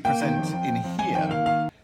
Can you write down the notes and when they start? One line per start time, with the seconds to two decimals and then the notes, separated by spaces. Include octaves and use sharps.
0.05 A#3 G5
0.21 D#3
0.37 F2
0.52 F2
0.68 F2
0.84 F2
0.99 F2 G#5
1.15 D#3 G5
1.31 A#3 F5
1.46 D#3 F5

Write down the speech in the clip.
present in here